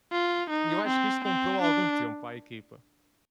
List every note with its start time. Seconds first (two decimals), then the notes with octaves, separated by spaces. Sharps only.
0.12 F4
0.50 D#4
0.87 C4
1.24 C4
1.62 D4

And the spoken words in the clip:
E eu acho que isto comprou algum tempo à equipa.